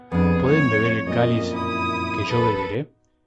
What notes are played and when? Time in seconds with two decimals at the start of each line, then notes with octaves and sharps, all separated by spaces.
0.12 F2 B3 D4 G#4
0.46 A2 C#5
1.07 F#2 A#2 D#5
1.51 E4 D#6
2.27 A4 B4